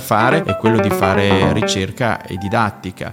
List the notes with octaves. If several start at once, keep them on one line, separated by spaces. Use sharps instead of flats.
E4
G3
E5
A3
G3
F#3
G4
G#3
F#2
D2
G3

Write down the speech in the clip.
fare è quello di fare ricerca e didattica.